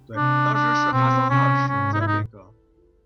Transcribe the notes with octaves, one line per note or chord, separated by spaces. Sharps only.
C3 D4
D4
B2 C4
C3 C#4
G#2 C#4
D#4
E4
D#4